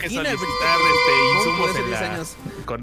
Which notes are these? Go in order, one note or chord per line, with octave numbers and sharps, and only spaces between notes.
B4 C6 D6